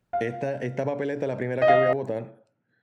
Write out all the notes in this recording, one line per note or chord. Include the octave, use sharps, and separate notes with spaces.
F5
D#5
F5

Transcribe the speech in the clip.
esta, esta papeleta es la primera que voy a votar